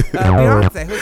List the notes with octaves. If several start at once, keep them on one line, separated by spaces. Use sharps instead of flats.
F#2
C3
A2
G#2
F#2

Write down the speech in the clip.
Uh, Beyonce. Who's